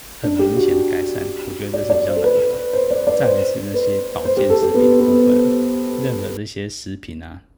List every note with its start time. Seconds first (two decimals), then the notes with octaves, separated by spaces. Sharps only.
0.23 D4
0.39 G4
0.56 F#4
1.73 D5
1.90 D5
2.07 C5
2.16 A4
2.24 B4
2.73 C5
2.90 D5
3.07 D5
3.24 C5
3.74 B4
4.25 C5
4.37 G4
4.50 A4
4.62 G4
4.74 B3
5.00 B3